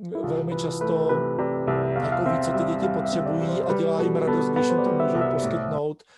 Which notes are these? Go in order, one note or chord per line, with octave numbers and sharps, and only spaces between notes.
E4
C2 F4
E3 B4
A3 B4
C3 B4
C3 D5
C2 E5
E2 F5
E5
F5
C4 E5
G3 E5
G3 F5
E5
C4
D5
G3
C5
C5
G3 B4
B2 A4
B3 A4
B3 G4
C5
D5
G3
E5
C2
E5
A2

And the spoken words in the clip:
velmi často jako ví, co ty děti potřebují a dělá jim radost, když jim to můžou poskytnout